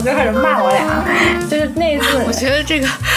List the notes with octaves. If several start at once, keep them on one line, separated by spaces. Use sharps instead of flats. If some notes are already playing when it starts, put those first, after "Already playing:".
G#3 C5 D#5
C5
D#5
C5
D#4
A#3 F4 G4
C4 A#4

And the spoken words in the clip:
就开始骂我俩。就是那次，我觉得这个